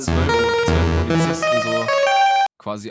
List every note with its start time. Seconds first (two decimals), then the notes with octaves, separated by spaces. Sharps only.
0.07 E2
0.29 A#4
0.68 E2
1.10 E3
1.42 D#5
1.88 C#5
2.07 G5